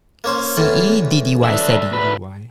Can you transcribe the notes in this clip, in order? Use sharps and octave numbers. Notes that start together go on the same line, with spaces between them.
A#3 C#4 C5
E2 A2 E3
D4 E5
D2 B4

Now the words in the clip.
C-E-D-D-Y, Sedi. DDY.